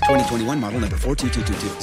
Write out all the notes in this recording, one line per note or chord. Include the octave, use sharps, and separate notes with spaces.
G#5
C#5
G#5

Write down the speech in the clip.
2021 model number 42222.